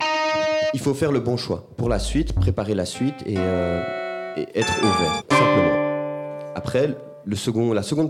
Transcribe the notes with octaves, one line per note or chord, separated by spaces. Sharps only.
D#5 A#5
G#1
F#2
C4
F#3 C4 F#4 E5
F#3 A4 A5
G3 A3 A#3 G#5 D6
D3 D4 G4 C5